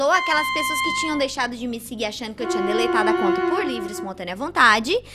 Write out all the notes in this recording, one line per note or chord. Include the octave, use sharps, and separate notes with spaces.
C6
F4 F#4